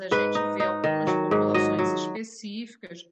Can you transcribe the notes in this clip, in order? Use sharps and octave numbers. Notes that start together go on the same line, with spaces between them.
G#2 B4
D#4
D#4
D#3
F#3
G#2
F#3 D#5
F#3